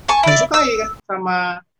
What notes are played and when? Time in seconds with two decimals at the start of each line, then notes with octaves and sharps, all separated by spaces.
0.08 G#5 A5 C#6
0.23 E4 D5
0.54 E6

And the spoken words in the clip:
disukai kan sama